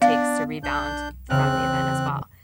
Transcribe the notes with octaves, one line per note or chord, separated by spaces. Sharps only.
B3 D4 D5 F5
B1 D4 G6
E1 C#3 C4 F6 F#6